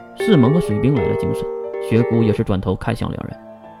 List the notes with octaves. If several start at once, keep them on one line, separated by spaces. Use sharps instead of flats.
G4
G#4
G#4
G4 A#4
G4 A#4
G#4
G4 A#4
G#4